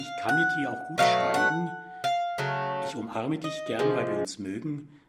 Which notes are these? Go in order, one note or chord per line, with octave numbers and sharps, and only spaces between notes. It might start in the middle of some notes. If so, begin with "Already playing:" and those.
Already playing: F5
F#5
B2 F#3 A3 F5
F#5
F5
C#3 F#3 A3
D#5
C3 F3 G#3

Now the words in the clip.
Ich kann mit dir auch gut schweigen. Ich umarme dich gern, weil wir uns mögen,